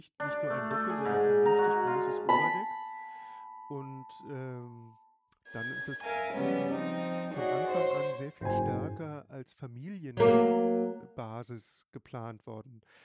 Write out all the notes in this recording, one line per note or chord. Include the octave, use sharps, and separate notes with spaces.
D4
A3
A3
G#4
G#2
A#5
F#4
F4
A5 B5
G#6
A#4 E5 F5 G#5
C#3 F3 G3 G#3 B3 C#4
F3 C4 D#4
D#4 F#4 G#4 C#5 D5
C5 C#5 C6
F#1 G#2 C5 G5 G#5
F#3 A#3